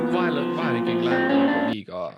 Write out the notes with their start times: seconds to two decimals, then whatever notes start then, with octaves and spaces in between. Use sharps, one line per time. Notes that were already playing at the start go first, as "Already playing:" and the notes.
Already playing: A#2 B3
0.13 F3
0.37 F3
0.62 A#2
0.87 F3
1.11 A#2 C4
1.30 C#4
1.36 A#2
1.48 D4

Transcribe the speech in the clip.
ma vahel, vahel ikkagi lähen ka nagu liiga